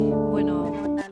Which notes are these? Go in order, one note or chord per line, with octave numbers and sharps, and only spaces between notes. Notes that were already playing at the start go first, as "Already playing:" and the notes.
Already playing: D2 D3 G#3 D4
D4
D4
D4
D4